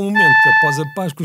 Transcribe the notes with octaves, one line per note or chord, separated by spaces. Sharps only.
A5